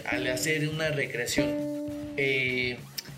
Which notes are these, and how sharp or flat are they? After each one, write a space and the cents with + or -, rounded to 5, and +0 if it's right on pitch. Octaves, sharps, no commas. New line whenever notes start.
D4 +15
D4 +5